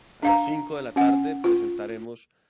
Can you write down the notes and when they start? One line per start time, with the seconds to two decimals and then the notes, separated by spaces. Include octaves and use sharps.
0.23 D4 F5 A#5
0.96 C#4 F#5
1.44 F4